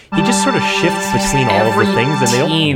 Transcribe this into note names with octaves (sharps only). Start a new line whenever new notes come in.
G3 A5